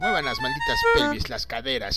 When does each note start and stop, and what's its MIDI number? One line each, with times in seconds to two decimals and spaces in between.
0.02 0.17 78
0.22 0.36 85
0.39 0.55 81
0.60 0.84 82
0.85 0.96 70
0.98 1.12 62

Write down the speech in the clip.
Muevan las malditas pelvis, las caderas.